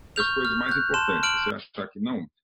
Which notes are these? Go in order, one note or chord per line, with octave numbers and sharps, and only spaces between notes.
C#6 F6 G6 F7
F6
F#6 G6
A5 C6 E7
F6 D7 F#7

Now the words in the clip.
das coisas mais importantes. Você achar que não,